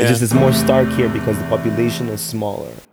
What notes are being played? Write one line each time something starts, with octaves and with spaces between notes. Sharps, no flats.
E2 C3 A3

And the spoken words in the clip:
It's just it's more stark here because the population is smaller.